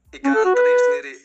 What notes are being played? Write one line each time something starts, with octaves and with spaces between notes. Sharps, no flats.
C#4
A4
F#4
B4